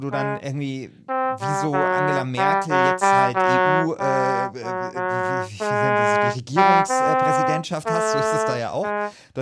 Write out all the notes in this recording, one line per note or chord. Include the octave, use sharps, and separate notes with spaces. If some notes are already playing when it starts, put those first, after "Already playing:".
G#3
C4
G3
F#3
G3
F#3
G3
F#3
G3
F#3
F#3
G#3
G3
C4
A3
G#3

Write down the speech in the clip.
du dann irgendwie wie so Angela Merkel jetzt halt EU, äh, äh wie, wie, wie sind das so die Regierungspräsidentschaft hast, so ist es da ja auch. Du